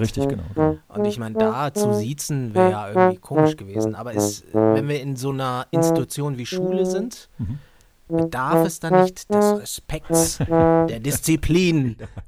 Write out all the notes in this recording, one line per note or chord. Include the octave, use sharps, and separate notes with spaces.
C#3
D#3
G#3
A3
G#3
F#3
F#3
D#3
A2
G#2
A2
E3
F#3
E3
E3
F#3
G#3
E3
E3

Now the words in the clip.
Richtig, genau, genau. Und ich meine, da zu siezen wäre ja irgendwie komisch gewesen. Aber ist, wenn wir in so einer Institution wie Schule sind, mhm bedarf es dann nicht des Respekts, der Disziplin,